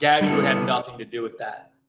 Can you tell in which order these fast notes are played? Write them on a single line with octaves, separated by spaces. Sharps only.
G3 A#4 A4 E4 B3